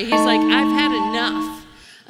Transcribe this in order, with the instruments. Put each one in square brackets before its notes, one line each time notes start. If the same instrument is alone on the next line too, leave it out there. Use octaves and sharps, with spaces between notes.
[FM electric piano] A3 D#4 A5 C#6